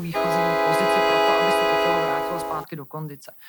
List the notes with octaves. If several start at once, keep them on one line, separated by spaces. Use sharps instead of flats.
C#4 E4 G#4 B4 C5